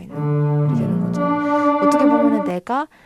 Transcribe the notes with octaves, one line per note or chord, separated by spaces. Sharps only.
D3
A#1
D4